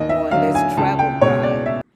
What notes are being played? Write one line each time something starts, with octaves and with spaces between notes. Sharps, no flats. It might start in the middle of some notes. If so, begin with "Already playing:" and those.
Already playing: D#2 D#5
E5
D3 F#3 F5
G#5
C#2 A5
G5
B2 G#3 C#5
D5
E5